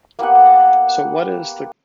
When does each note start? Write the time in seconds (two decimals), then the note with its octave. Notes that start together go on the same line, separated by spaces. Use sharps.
0.19 A#3 B3 G4 F#5